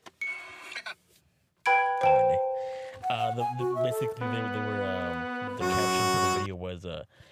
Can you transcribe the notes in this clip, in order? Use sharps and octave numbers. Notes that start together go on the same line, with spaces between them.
C#7
B4 G5 B5 G#6 D7
C5 G5 A5
F#5
F#5
G#5
F#4
E5
A4
B3
F#2 F#4